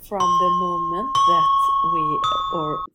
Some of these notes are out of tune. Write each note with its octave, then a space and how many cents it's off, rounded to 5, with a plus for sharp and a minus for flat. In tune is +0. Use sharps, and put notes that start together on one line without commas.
C6 +35
C#6 -15
D#6 +40